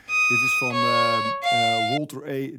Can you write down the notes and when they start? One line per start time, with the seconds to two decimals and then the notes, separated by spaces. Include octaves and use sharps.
0.10 D#6
0.72 C#5
1.43 F5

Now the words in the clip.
dit is van Walter A.